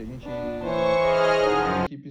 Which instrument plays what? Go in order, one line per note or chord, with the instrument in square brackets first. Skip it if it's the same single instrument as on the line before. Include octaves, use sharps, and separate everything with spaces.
[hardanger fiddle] B3 D4
[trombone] E3 [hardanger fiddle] C5 C#5 [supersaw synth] C#6
[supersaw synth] G#4 D#5 F6
[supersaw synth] F#2 F3 [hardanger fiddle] D#4 F#5